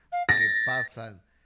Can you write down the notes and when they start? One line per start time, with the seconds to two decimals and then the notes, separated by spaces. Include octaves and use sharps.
0.12 F5
0.29 A6 A#6